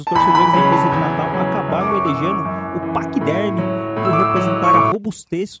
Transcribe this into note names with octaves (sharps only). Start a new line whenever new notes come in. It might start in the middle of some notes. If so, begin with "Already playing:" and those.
A5
E2 B5
B5
C#3 F#3
A5
E2
C#3 F#3
F#2
D6
C#6
E3 E6
C#6
D6
F#2
E3
A2
F#3
A2
E6
D6
E6
F#3
C#6
A2 D6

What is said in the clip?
os torcedores da imprensa de Natal acabaram elegendo o paquiderme por representar a robustez